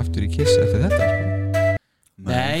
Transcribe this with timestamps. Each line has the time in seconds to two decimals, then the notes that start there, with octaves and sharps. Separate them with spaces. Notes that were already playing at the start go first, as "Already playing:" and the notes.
Already playing: E2
0.39 A4
0.45 G2 B4
0.73 E2
0.90 D5
0.99 G2 E5
1.54 E5